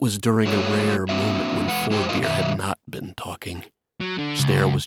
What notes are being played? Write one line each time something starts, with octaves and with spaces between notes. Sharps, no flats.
F#3 A3 F4 F#4 A4 C#5
A#3 C4 D4 F#4 E5
E2 G#3 B4 F#5
G#3 E4 G4 A#4 C5 G5
D#4 F4 F#4 A#4 D#5 F5
B2 D#3 F#3 E5
F#3
D3
C#2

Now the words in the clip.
was during a rare moment when Fordbeer had not been talking. Snare was